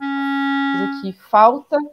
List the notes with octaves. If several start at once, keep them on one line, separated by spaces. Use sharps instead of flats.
C#4